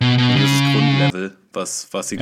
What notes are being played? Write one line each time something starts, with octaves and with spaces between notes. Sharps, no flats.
B2
B2
C#3